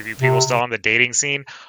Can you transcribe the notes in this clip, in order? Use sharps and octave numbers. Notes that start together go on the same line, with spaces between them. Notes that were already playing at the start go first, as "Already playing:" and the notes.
C3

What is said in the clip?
of you people still on the dating scene.